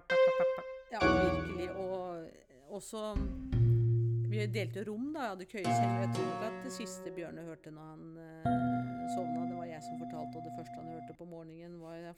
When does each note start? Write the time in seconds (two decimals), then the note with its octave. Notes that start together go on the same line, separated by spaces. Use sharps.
0.10 C5
1.00 B1 E2 C#5 F#5 D6 D7
3.16 C4
3.52 A#2
5.64 A#2
6.15 F#3
8.45 B2 B3 F5